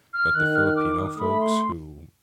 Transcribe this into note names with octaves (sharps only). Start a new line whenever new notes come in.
F6
D#3 F#6
F6
D6
D#6
A3 B5
C6